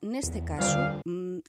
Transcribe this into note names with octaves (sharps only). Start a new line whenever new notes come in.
E2
D#1 F2 D3 D5 F5